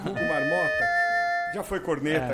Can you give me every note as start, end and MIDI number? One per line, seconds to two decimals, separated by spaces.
0.16 0.81 75
0.16 1.52 93
0.81 1.55 77